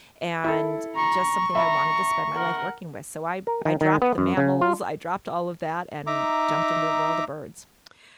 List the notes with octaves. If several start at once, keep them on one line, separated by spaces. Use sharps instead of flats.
E4 A4
A#5 C#6
E5 A#5 B5
A#4 F#5
A#4
D#3
D#3
B3
F#2
C#3
F4
D#4 E5 A#5 D6